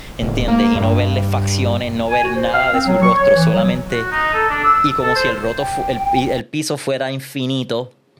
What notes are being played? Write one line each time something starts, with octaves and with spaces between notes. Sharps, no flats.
D1
A#3
G2
G#5
F#4
C5
F5
C4
F#3
C#6
C#5
E3
F#3
F#4
D#4
A4
D4
E6
A4
C5
G5